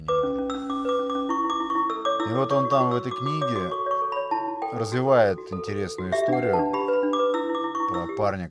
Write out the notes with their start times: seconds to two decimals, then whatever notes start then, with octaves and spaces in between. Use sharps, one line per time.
0.08 B4 D6
0.23 C#4
0.38 C#4
0.50 E6
0.55 C#4
0.70 C#4 D6
0.85 B4 D6
0.99 C#4
1.10 D6
1.15 C#4
1.29 E4 C#6
1.44 E4
1.50 D6
1.60 E4
1.70 C#6
1.75 E4
1.90 A4 E6
2.05 C#5 D6
2.20 E4 E6
2.35 A4 D6
2.51 C#5 C#6
2.65 F#4
2.71 C#6
2.80 F#4
2.91 E6
2.96 F#4
3.11 F#4 D6
3.26 F#4 D6
3.41 C#5 D6
3.56 F#4 D6
3.71 A4 C#6
3.86 C#5 C#6
4.02 A4
4.12 B5
4.16 C#5
4.31 E4 A5
4.47 E4
4.62 A4 G5
4.77 A4
4.92 F#4
5.07 A4
5.23 A4
5.38 F#4
5.53 A4
5.67 A4
5.83 A4
5.98 F#4
6.12 G4 E5
6.28 D4 F#5
6.43 B4
6.53 A5
6.59 D4
6.73 G4 B5
6.88 B4 B5
7.03 D4
7.13 D6
7.19 B4
7.34 E4 E6
7.49 E4
7.55 D6
7.64 E4
7.75 C#6
7.80 E4
7.94 E4 E6
8.09 G4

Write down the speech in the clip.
не может. И вот он там в этой книге развивает интересную историю про парня,